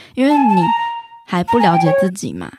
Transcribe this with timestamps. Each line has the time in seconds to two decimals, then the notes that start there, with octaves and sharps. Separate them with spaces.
0.29 A5
0.37 G#5
0.49 A5
0.61 A#5
1.48 A#5
1.60 G#5
1.72 G5
1.85 C#5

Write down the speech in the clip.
因为你还不了解自己嘛。